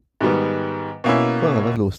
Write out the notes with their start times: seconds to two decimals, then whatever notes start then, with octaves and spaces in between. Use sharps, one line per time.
0.21 G#2 D#3 G3 B3
1.04 B2 A#3 C#4 E4